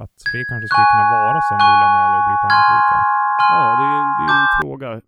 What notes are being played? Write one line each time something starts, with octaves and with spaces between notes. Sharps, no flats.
G#6
G#5 C#6 F#6
G#5 C#6 F#6
G#5 C6 F6 G#6
G#5 C6 F6
A5 D6 G6